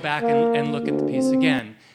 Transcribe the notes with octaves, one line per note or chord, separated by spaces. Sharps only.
A#3
D2
C4